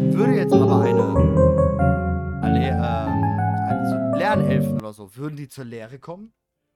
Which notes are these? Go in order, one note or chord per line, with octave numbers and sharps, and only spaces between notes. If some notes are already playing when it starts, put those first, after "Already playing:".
Already playing: C3 D#3 G3 C4
G#4
A2 F#3 A3 C#4 G4
G#4
A#4
B4
E2 C3 D#3 G3 C#5
C5
C#5
E2 C#3 F#3 F5
F2 C#3 E3 A3 C#4 F#5
G5
G#5
G#2 E3 G#3 C#4 A5
G#5
F#5
F#5
A#2 G3 C4 F5
E5
D5
G2 D3 G3 A#3 C#5